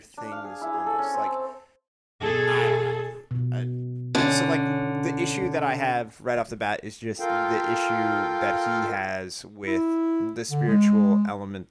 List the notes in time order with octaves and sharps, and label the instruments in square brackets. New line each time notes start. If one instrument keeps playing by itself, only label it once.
[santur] D4
F5
G#4
E4
G#4
A4
C#4
C4
A5
[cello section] B2 G#4 A4
[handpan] B2
[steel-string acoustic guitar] D3 [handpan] C#4
[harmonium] F4 A4 A#4 F5 G5
[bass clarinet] E4
D3
G#3